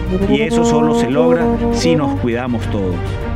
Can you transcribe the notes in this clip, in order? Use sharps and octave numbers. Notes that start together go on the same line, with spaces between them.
F#3
G3
G#3
A3
A#3
B3
A#3
A#3
B3
C#4